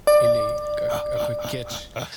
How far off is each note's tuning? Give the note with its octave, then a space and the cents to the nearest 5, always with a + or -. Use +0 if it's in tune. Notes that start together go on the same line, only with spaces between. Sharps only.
D5 +20